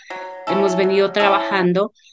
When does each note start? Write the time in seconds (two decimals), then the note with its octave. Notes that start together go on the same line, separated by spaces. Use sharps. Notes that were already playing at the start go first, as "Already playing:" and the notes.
0.10 F#3
0.47 C#4 E4 A4
0.83 F#3
1.20 C#4 E4 A4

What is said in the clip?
hemos venido trabajando.